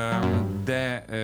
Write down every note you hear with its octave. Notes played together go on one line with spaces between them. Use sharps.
F#3
F#2
G2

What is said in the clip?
de